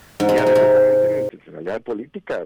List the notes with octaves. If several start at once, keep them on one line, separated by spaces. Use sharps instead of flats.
G#2
G#3
C3
G#3
C3